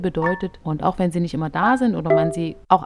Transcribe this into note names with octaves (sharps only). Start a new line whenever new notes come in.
A#5 C#6 A6
G#5 G6
G4 E5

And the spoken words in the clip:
bedeutet. Und auch wenn sie nicht immer da sind oder man sie auch